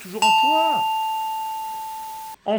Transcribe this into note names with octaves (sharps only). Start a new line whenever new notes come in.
A5 F7